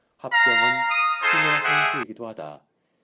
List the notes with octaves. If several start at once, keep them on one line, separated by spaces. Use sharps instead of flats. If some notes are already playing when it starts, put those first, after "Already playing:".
F5 A#5
D#6
D#4 F4 G#4 A4 C5
G#3 A3 G4 G#4 E5 F#5